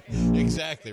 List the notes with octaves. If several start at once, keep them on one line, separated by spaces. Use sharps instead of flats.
A#1